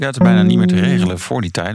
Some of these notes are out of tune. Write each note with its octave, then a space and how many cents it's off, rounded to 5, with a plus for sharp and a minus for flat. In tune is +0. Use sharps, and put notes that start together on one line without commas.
F#3 -40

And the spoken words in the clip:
Ja, het is bijna niet meer te regelen voor die tijd.